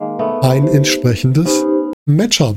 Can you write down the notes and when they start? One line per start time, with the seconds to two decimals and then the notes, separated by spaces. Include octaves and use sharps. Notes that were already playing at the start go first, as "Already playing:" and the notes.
Already playing: D#3 G#3 A#3
0.19 A3 B3
0.62 D#4 G4 C5
1.45 B3 C#4 D#4 G4 C5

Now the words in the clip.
ein entsprechendes Match haben.